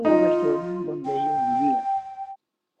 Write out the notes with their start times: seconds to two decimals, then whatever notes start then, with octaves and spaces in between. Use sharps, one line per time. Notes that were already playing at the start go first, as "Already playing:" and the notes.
0.05 D#4 F4
1.05 G5